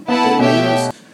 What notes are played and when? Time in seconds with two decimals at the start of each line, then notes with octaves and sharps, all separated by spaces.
0.08 B3 E4 B4 F#5 A5
0.24 A3
0.39 B2 G4 C#5 E5 G5